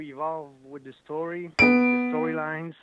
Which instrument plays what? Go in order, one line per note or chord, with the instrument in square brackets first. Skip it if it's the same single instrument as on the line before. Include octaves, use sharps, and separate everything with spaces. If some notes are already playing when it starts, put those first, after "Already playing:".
[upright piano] B3 D7